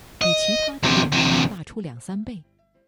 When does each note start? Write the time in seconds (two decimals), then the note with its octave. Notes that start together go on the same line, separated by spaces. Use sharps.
0.22 D#5
0.83 E2 C3
1.12 E2 C3